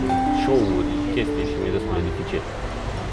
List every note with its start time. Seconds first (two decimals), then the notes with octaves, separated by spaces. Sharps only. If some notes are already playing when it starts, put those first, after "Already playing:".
Already playing: C4
0.09 G5
0.26 D4
0.60 D4
0.94 D4
1.27 A4
1.61 E4
1.95 G4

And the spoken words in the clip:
show-uri, chestii și mi-e destul de dificil